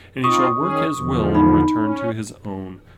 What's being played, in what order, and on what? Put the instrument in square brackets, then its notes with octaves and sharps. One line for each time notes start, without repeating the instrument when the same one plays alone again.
[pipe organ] C4 D#4 F4 [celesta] C#6 D#6
[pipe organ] D#3 C#4 G#4
E2 D3 F3
[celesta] D#4 B5
[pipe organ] C#4